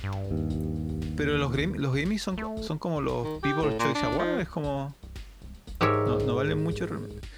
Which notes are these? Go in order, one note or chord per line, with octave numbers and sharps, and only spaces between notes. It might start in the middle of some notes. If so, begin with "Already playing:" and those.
G2
D#2
A3
D#3
G4
A2
A#2
D4
F3
G#2 G4 A#4 C#5 E5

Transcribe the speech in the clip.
Pero los, los Emmys son, son como los People's Choice Awards, es como. No, no valen mucho realmente.